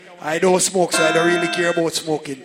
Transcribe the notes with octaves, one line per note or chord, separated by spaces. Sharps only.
G#3 E4 F4 F6 G6 E7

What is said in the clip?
I don't smoke, so I don't really care about smoking.